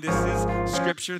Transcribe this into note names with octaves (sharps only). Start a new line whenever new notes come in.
G#1 G#2 F3 C#4 C#5
G#4
F4
F3 C#4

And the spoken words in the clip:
this is scripture,